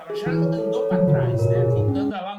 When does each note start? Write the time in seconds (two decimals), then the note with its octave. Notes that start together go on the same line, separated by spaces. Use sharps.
0.10 G#4
0.26 E3 E4
0.42 C#5
0.58 A4
0.75 C#5
0.91 F#3 F4
0.99 F3
1.07 D3 F4
1.15 C3
1.23 B2 C#5
1.34 A2
1.39 A#4
1.44 B2
1.55 B2 G#4
1.66 A#2
1.72 G#2 G#4
1.88 C#4